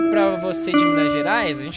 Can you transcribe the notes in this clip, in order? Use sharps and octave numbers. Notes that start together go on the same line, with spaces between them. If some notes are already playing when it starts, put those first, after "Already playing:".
Already playing: E4
D4